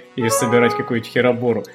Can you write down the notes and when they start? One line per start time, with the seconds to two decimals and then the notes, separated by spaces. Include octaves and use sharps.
0.22 A4
0.30 C#5
0.39 B3
0.47 G#4